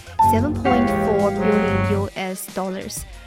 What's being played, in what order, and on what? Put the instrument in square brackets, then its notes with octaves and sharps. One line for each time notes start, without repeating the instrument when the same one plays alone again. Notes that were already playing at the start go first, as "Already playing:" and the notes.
[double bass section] F#1 G2 [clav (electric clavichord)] A5
[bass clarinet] D#2 [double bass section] G#2 E3 G#3 [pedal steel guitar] G4 C#5 F5 [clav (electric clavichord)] F#5
[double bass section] F3 G#3 [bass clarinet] F#3
[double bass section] G1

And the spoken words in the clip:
7.4 billion US dollars,